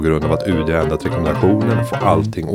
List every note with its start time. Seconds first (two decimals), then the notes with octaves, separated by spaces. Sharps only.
0.21 A#2 C5
0.36 C5
0.51 C3 A#4
0.66 G#4
0.81 C#3 G4
1.01 A#2 C#4
1.11 C3
1.21 C4
1.26 G#2
1.34 C3
1.41 A#2 C#4
1.61 G#2
1.71 A#2
1.93 C#3
2.00 C3 F4
2.05 D#4